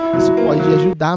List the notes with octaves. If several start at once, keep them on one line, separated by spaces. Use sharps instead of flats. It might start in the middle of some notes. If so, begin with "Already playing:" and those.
Already playing: E4
F#3
A#3
F#3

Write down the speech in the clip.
Isso pode ajudar